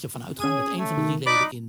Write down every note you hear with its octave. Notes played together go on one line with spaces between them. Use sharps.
C#4 G#4 G#6 D#7
A3
D#3
D#4 D5 B5 D6 F#6